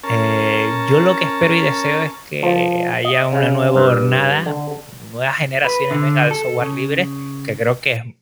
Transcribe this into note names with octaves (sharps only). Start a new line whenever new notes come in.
C#4 A#4 A5
F3
D#5
C#3
G2
D3
B4
D3
A4
C#3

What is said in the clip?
Eh, yo lo que espero y deseo es que haya una nueva hornada, nuevas generaciones vengan al software libre, que creo que es,